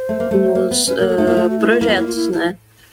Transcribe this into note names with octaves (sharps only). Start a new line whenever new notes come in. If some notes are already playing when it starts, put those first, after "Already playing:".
Already playing: C5
A3
A#3
A3
A#3
B3
C#4 B4
A#4
A#3
A4
A3 D#4
A#3 E4
A3 F4
F#4
E4
F4
A#3 E4
B3 F4
A#3 E4
F4
E4
E4